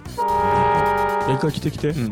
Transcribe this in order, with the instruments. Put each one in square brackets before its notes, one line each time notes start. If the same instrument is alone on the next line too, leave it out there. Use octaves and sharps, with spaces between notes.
[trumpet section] G3 G#4 A#4